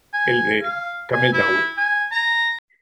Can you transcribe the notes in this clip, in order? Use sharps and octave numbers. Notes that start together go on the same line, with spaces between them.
G#5
F5
G#5
E4
G#5
A#5